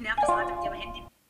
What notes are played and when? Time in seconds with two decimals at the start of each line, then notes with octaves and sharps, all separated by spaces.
0.18 G#5
0.23 D5
0.28 F4